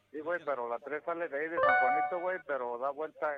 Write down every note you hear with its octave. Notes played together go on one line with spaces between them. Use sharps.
C5
D5
F#5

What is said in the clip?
Sí, güey, pero la 3 sale de ahí de San Juanito, güey, pero da vuelta